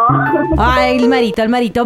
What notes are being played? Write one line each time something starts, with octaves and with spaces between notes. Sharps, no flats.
C#3
A5
C#2
D5
A#4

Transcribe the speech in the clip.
Ah, il marito, il marito.